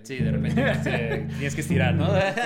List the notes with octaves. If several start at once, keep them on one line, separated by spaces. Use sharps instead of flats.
F2 C#3 E3 A3
G2 D3 F3